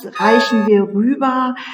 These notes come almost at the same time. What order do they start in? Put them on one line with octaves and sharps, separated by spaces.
D#6 A5 C#5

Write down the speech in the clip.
reichen wir rüber,